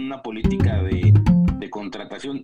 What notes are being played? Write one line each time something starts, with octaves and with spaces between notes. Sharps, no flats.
G3
F#2
F2
F2
G#2
D#4
F3
C4